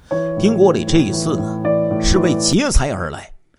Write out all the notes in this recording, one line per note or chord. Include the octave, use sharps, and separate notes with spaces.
E3 C#5
A2
E3
A2
E3
A2
E3 D5
A2
E3